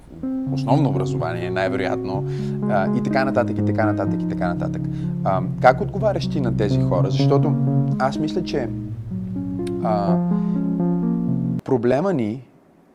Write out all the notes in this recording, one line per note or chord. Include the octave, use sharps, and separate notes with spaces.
C4
C#3
C#3
F#4
A#2
F#4
C4
F#4
C#3
G#3
G#3
G#3
D#4
G#2
G#2
D#4
F3
C#2
C#3
C#3
F3
C3
C2
C2
C3
F#3
C2
C3
C#3
C#3
A#3
C#3
G#3
D#4
C2
A#2
G#2
F#3
C#4
F4
F3
F3
G#3
C#4
F3
A#3
C3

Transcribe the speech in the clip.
основно образование, най-вероятно, а, и така нататък, и така нататък, и така нататък. Ам, как отговаряш ти на тези хора? Защото аз мисля, че а, проблема ни